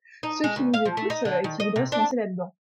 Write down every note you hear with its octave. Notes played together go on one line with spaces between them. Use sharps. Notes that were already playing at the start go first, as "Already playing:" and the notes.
D#4
G#3
D2
F5
F3
A3
D#4
D3
D#3
D#5
C3
D4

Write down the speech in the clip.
ceux qui nous écoutent et qui voudraient se lancer là-dedans.